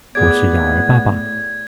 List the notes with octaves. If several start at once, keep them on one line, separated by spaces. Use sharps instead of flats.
A2 B3 G#4 D5 G#6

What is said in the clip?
我是雅儿爸爸。